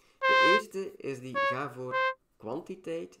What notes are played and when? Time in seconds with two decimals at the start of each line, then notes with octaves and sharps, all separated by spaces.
0.23 C5
1.35 C#5
1.92 C5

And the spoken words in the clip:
De eerste is die ga voor kwantiteit,